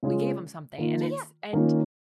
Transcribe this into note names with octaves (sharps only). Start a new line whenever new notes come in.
C#3 G#3 C#4 F4
D#3 A#3 F4
D#3 A#3 C#4 F4